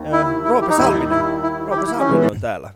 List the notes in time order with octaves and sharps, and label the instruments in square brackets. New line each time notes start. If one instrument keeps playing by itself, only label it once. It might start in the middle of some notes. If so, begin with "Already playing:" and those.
Already playing: [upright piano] D#2 D#3 A#3
[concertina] E4
E4
G4
D#4
[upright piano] D#2 D#3 G3 [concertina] E4
[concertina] E4
E4
G4
E4
E4
C#4
[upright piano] E3 G#3 B3 E4